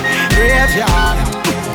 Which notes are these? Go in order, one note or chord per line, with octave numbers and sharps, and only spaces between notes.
A#6
G#6
A#6
F#6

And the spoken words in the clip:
graveyard.